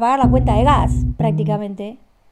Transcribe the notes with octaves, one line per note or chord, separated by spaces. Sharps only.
G#1 C#2 B2 B3
D#3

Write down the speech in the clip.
pagar la cuenta de gas, prácticamente,